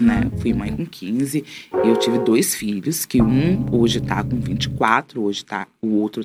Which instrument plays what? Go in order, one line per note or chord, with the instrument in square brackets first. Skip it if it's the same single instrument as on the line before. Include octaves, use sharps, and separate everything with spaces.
[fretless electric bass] C2 A2 A3 B3
E2 G#2 G#3
B1 C3 A#3 B3
D#1 D3 A3
[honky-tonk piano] F#4 C5 [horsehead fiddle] G#4 A#4
[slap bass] D#1 C3 G#3 D4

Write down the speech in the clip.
né? Fui mãe com 15 e eu tive dois filhos, que um hoje tá com 24, hoje tá, o outro